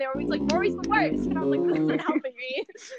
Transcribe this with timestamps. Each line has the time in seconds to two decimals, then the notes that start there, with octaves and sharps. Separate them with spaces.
0.14 A#1
0.28 G2
0.39 C#2
0.52 F2
0.67 F2
0.81 A1
0.95 D#3
1.10 G1
1.25 F#2
1.41 C#3
1.57 F3
1.72 D#3